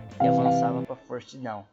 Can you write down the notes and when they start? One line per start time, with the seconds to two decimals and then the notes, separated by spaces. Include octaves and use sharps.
0.20 C3 E3 F5
0.45 F5